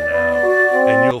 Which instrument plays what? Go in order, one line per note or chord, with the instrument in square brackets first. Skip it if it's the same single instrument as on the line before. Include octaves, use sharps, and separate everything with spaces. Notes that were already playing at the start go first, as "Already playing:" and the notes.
Already playing: [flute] D5
[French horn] B3
F#4
C4